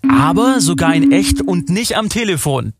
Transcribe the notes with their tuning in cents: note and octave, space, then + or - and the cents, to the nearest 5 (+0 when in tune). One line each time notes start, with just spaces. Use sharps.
C#4 -35
C#4 +10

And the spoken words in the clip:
Aber sogar in echt und nicht am Telefon.